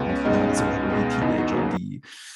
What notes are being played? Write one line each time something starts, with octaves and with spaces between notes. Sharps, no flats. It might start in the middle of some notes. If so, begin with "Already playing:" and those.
Already playing: C#2 B3
C#4
B2 G#3 B3 D#4
C#4
C#2
B2 G#3 B3
E2 B3 D#4
D#4 F#4
C#3 F#3 A#3 D#4 F#4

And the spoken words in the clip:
Und ja, das sind halt irgendwie Teenager, die